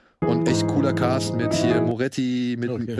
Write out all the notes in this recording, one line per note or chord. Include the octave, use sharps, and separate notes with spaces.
E3 G#4
G#2
E3
G#2
G#2
D#4
E3 E4
F#4
G#4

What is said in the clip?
Und echt cooler Cast mit hier Moretti, mit Okay.